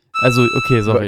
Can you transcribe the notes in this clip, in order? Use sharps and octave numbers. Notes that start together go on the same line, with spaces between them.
E6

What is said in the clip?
Also, okay, Aber sorry.